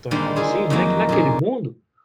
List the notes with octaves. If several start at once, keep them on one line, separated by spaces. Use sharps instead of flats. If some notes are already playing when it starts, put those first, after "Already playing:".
D3 D#3 G3 G#3 A#3 C5
E4 F4 G#4 C5
F2 D#3 E3 F#3 A#3
A#2 D3 G#4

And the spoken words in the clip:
tão errado assim, né, que naquele mundo